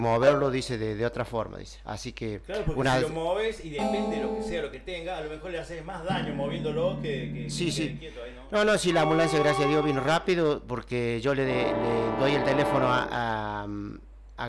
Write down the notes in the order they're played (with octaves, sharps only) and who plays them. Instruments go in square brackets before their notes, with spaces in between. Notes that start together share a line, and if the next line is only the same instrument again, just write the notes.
[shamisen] F3 D5
[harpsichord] G#3 C4 [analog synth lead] A3
[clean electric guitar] D3 F#3 A3 A#3 C#4 D#4
[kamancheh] G4 C#6
[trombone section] D#2 G#2 G3 A3 D4 E4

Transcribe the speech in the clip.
moverlo, dice, de, de otra forma, dice. Así que Claro, porque una si lo moves y depende de lo que sea, lo que tenga, a lo mejor le haces más daño moviéndolo que, que, que Sí, que sí. quede quieto ahí, ¿no? No, no, sí, la ambulancia, gracias a Dios, vino rápido porque yo le, le doy el teléfono a, a, a